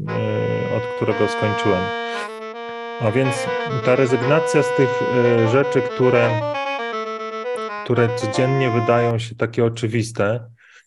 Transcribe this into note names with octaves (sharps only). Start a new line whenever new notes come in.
F#3 G#3 B3
A#3
G#3
A3
A3
A#3
C#4
C4
B3
A#3
A3
A3
A3
A#3
F#3 G#3 B3
C4
C4
D4
C#4
B3
B3
A3
B3
C4
E4
D#4
D4
C#4
C#4
A#3
A3
A3
A3
A3
B3
A3
G#3
A#3
B3
C4
C4 D4 F4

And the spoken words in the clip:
e, od którego skończyłem. A więc ta rezygnacja z tych rzeczy, które, które codziennie wydają się takie oczywiste,